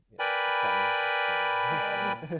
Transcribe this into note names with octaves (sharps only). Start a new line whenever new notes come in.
A#4 B4 D5 G5 G#5 B5